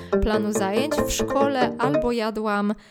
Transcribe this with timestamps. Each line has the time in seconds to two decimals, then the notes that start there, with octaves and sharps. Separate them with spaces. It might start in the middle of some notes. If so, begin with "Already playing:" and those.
Already playing: F2
0.13 G3
0.34 A2
0.55 A2
0.77 A2
0.92 D4
0.98 A2 C4
1.20 A2
1.30 C4
1.41 A2
1.61 D#2 D4
1.83 D3
1.94 D#4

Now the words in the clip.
planu zajęć. W szkole albo jadłam